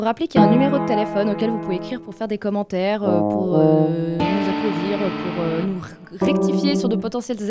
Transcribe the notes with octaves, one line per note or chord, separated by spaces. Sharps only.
E3 G#3
G#2
D#3
D#3 A3 D4
F#3 G3 E4 G4